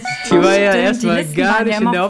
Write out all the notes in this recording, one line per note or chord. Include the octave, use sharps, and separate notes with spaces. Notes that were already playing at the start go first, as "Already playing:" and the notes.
F#5 A6 C#7 D7
D4 F4 A4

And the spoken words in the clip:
die war ja erstmal gar ja nicht in der.